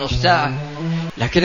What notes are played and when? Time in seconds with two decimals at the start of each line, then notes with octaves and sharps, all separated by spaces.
0.10 B2
0.34 C3
0.56 D3
0.80 E3